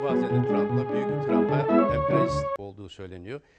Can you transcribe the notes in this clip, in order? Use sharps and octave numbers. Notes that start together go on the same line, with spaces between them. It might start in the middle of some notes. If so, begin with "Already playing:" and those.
Already playing: G#4
F#3 B3
B2 G#4
G#4
G#3 D4
G#4
B2
G#3 D4
D3
G#3 B3 E4
D3 A4
A4
G#3 B3 E4 E5
C#5
D2
D3 F#3 C#4 E4
D2